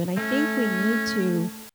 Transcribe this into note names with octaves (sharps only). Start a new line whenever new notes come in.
A3 C#4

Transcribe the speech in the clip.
And I think we need to